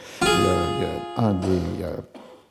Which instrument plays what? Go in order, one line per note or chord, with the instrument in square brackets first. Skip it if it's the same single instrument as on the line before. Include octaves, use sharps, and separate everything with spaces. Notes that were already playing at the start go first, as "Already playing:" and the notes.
[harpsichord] F4 G#4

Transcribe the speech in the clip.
le, un des